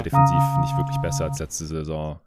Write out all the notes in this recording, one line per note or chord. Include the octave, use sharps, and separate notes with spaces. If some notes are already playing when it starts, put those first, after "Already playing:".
C#3 F5 A#5 D#6